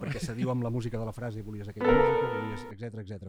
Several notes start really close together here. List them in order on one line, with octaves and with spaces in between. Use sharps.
B3 A4 A#4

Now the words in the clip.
perquè se diu amb la música de la frase volies aquella música, volies, etc etc.